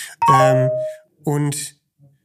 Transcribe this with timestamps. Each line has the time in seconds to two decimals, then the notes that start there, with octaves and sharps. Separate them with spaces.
0.22 A#5
0.28 C#6
0.34 G5
0.40 D#5